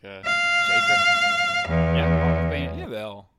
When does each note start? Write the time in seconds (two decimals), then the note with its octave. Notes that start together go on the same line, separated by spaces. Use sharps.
0.24 F5
1.67 E2